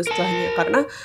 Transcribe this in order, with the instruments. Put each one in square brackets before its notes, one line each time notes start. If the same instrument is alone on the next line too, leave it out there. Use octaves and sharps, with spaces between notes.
[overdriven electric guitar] A#4 A5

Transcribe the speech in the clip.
setelahnya. Karena